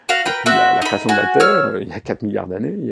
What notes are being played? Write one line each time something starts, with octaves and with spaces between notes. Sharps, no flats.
F#4 F5
A#4 B4 G5 B5
C4 F#4 E5
D#4 B5
F#4 G#5
C#5 E6 F6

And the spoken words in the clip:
depuis la, création de la Terre, euh, il y a 4 milliards d'années, il n'y